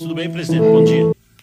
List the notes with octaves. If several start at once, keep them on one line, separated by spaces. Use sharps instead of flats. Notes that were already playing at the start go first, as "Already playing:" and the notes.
Already playing: E3
E3
A3
E3
A3